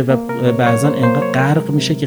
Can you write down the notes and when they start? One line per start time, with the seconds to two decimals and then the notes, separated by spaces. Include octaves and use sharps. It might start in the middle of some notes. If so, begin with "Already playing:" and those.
Already playing: A#3
0.10 A#3
0.29 C3 A#4
0.47 C3 C#5
0.65 F#3 C#5
0.84 A#3 C5
1.02 A#3 C5
1.21 F#3 C#5
1.40 C3 A#4
1.59 G#3
1.78 C3